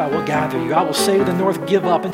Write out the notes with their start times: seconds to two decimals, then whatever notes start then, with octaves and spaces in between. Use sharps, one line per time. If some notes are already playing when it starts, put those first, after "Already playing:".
Already playing: C4
0.12 G#3 G#4
0.34 C3
0.55 E3
0.76 C#4
0.97 A3 G4
1.19 C3
1.40 E3
1.62 C#4
1.82 A3 F#4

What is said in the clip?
I will gather you. I will say to the north, Give up, and